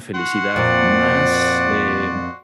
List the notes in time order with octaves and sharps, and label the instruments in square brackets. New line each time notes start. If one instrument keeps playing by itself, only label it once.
[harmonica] F#4 F#5 C6
[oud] F2 A#2 [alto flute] C5 [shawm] D5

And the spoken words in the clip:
felicidad más, eh,